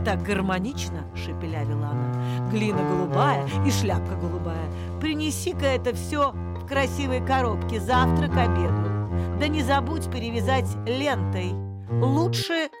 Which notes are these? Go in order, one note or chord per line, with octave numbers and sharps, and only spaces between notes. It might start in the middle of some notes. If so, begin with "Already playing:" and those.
Already playing: F2
E2
F2
F2
A2
B2
D3
C#3
G2
F2
F#2
F2
F2
F2
F2
E2
F2
G#2
F2
F#2
G#2
G2
A#2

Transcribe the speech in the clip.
так гармонично, шепелявила она. Глина голубая и шляпка голубая. Принеси-ка это все в красивой коробке завтра к обеду. Да не забудь перевязать лентой. Лучше